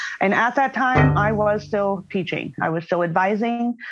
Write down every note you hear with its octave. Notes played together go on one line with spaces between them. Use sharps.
G1 D2 D3 C#4 D#5